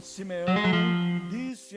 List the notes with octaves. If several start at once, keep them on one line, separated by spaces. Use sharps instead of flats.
F#3
G#3
F#3
F3